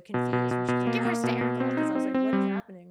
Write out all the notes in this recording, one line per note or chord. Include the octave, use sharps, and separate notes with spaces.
B2
B2
B2
B2
A#3
A#3
B2
B2
C4
D#4
C4
C4
G3